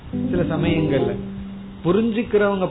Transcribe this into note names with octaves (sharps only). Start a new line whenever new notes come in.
G2 D#3 G3 B3
C4
B3 D4
C4 D#4
G2 D#3 G3 D4 F4
D#4 G4
G4 B4
G4 B4
F4 G#4
G3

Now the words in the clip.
சில சமயங்கள்ல. புரிஞ்சுக்கிறவங்க